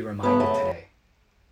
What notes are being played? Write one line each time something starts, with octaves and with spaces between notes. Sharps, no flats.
F#2 C#3 F#3 A3 B3
A3